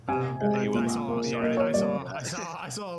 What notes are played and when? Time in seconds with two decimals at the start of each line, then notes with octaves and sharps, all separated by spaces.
0.09 C3 G#5
0.41 G#3
0.74 A#2
1.08 A#3
1.41 A#3 D#5
1.57 C#5
1.73 G3 D5